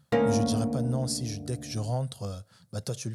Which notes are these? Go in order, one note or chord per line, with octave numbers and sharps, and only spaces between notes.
D2 A#3 C#4